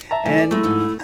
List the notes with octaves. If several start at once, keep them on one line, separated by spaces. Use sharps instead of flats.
E5 A5 A#5
C#3 F3 A3 E4 G#5
D5
F#3 G#3 A3 E4
G#2 F3 D#4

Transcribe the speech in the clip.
And